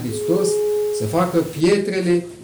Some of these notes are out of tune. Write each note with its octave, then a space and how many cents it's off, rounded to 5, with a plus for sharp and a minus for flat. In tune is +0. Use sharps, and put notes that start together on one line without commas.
G#4 +15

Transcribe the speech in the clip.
Hristos să facă pietrele